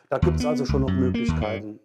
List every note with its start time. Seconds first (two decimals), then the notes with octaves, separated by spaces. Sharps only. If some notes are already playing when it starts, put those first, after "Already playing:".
0.22 D#2
0.40 B3
0.69 C#2
0.87 F#2
1.14 A#3
1.28 D#2
1.41 G2